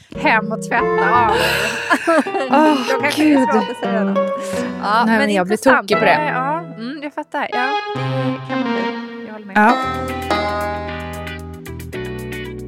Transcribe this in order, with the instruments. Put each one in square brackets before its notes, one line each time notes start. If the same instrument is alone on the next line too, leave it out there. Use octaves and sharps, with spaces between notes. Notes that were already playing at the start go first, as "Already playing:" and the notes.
[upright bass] E3 [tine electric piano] G3 A#4 C#5
[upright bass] F3 [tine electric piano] E4 F4 F5 [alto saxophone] A4 [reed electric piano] C6
[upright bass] C#2 G#2 [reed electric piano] A5
[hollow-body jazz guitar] G4
B3
G#4
A#4
A#2
A#5
B4
G3
C#5
F#2 B3
[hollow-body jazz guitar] E3 B3 G#4 [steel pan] E5
[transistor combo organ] G#4
C3
C4
A#3
[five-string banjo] C4
G#3